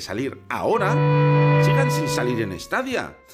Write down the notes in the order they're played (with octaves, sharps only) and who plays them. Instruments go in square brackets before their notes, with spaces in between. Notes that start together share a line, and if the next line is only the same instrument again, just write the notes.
[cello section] D3 [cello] B4